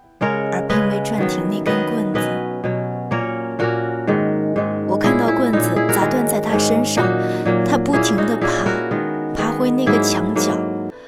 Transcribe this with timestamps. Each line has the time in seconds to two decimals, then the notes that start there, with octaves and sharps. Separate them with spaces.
0.21 C#3 G#3 C#4 A#4 C#5
0.69 C#3 G#3 C#4 B4 D#5
1.18 D#3 F#3 B3
1.66 D#3 F#3 B3 B4 D#5
2.14 B2 F#3 C#4 B4 D#5
2.64 B2 F#3 C#4
3.11 A#2 A#3 C#4 A#4 C#5
3.59 A#2 A#3 C#4 F#4 A#4
4.07 G#2 D#3 G#3
4.56 G#2 D#3 G#3
5.04 A#2 G#3 C#4 E4 G#4
5.28 E4
5.53 A#2 G#3 C#4 D#4
5.64 E4
5.76 E4 G#4
5.89 F#4 A#4
6.01 G#2 D#3 G#3 C#4
6.49 G#2 D#3 G#3 C#4
6.97 A#2 F#3 A#3 D#4 F#4
7.45 A#2 F#3 A#3
7.93 A#2 A#3 C#4 E4 G#4
8.18 D#4 F#4
8.41 A#2 A#3 C#4 E4 G#4
8.66 F#4 A#4
8.91 D#3 G#3 B3
9.38 D#3 G#3 B3
9.86 G#2 F#3 A#3 E4 G#4
10.36 G#2 F#3 A#3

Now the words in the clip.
而并未攥停那根棍子。我看到棍子砸断在他身上，他不停地爬，爬回那个墙角。